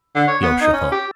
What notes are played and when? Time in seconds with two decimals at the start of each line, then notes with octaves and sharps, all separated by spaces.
0.15 D3
0.28 C#5
0.42 B3
0.61 D#4
0.73 C#4
0.92 G4